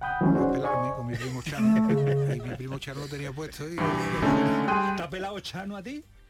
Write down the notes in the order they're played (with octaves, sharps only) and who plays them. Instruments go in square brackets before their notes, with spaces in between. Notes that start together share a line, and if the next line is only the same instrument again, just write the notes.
[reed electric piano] F#5 G5 B5 D#6 G6
E3 F#3 G3 A3 C#4
C#4 D#4 F#4 G#4 C5 D5
C5 D5 D#5 G#5 C#6
[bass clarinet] A3
C#3
[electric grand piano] G2 E3 G4
D3 G#3 A3 C#4 D#4
G3 G#4 G5 C6 F#6 D#7